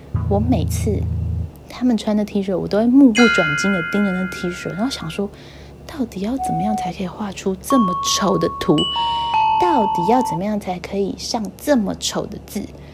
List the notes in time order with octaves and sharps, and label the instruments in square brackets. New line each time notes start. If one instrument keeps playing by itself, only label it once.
[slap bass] E2 A2 D3 D#3
[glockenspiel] F6 F#6 G#6 C7 D#7 F#7
[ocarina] F#5
[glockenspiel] C#6
F#7
A#5
A5